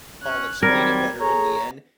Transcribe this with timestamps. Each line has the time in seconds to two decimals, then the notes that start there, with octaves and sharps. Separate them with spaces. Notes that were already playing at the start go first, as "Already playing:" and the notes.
0.24 C#4 F#6
0.63 D#3 F#3 G3 C4 A#4 G#6
1.20 G#4 A4 C#5 A#5